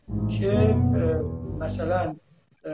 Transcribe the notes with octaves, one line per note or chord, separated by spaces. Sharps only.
A1 G#2
F#1 B2 B3
E2
G1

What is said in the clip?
که مثلا